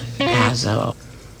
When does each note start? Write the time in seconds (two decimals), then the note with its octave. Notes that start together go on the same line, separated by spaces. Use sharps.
0.21 C#4
0.26 F4
0.32 B3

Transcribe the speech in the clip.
kazao